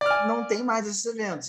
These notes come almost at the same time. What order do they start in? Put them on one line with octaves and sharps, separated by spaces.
D5 F6 G#5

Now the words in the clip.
não tem mais esses eventos.